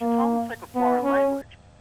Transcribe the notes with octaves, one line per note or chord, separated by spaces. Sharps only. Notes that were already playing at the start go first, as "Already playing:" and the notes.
Already playing: A#3
B3
C#4